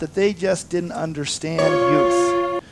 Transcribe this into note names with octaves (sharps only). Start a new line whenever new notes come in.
F4 C#5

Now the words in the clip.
that they just didn't understand youth.